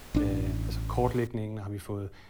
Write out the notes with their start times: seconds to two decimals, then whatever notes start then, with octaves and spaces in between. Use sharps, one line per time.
0.14 A1 D4